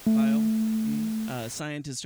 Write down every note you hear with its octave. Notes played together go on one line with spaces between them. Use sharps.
A3